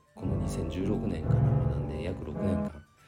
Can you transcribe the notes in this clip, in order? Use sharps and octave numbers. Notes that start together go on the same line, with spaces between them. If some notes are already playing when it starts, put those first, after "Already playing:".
G1 G3 A3
F#1
A1 D2 A#2 C#3 E3
D2
D3 E3 G#3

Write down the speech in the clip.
この2016年から学んで約6年間